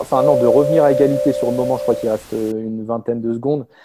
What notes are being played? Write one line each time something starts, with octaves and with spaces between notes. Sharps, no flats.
C5 D5